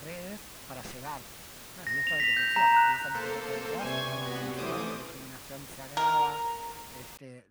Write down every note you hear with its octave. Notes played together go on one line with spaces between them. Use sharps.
A#6
F7
B6
G6
A#5
F#6
A#3 A4 C5
C3 G3 B4 C5 G#5 C#6 G#6
B3 F#4
E3 A3 C#4 C5 D6 D#6
A#4